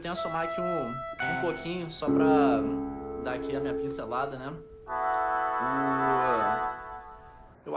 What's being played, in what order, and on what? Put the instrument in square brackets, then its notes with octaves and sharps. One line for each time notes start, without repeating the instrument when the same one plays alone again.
[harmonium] E5
[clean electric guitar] C3 F#5
[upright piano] C#2 [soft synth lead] A4
[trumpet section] B3 E4 F#4 A4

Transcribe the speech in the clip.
tenho a somar aqui um, um pouquinho, só para dar aqui a minha pincelada, né? O eu